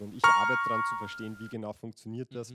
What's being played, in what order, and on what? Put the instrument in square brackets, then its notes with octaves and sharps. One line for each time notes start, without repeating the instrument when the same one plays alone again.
[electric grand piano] A#5 C#6 F6